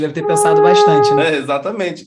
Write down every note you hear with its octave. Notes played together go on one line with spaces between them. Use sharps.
G#4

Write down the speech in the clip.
Deve ter pensado bastante, né? É, exatamente.